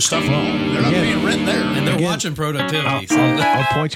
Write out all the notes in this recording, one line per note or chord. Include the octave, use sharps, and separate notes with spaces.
D#2 G3 D4
F#3 C#4
C#4 G#4
A#3 D#4 G4
D4 E4 G#5
C5 E5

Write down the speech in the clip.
stuff from Well, home? They're not paying rent there. and they're Again, watching productivity. I'll, so I'll, I'll point